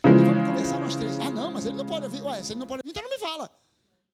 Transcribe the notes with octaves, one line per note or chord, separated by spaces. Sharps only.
C#3 E3 F3 G#3